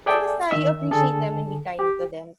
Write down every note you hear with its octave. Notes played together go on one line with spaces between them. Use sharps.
G#4 A4 D5 E5 G5 G#5
D#3 E5
D3 G#4 A4
G4